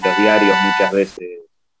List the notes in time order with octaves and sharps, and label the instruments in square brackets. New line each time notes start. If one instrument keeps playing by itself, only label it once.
[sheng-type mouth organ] F#5 A5 B5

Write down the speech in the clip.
los diarios, muchas veces